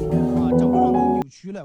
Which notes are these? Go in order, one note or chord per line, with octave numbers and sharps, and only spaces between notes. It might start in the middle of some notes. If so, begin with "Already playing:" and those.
Already playing: D#3 F#3 A4
E2
E2
E2 B4
F#3 F#5
F#3 G#5